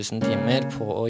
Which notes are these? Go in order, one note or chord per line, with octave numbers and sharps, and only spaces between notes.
C#3 A#3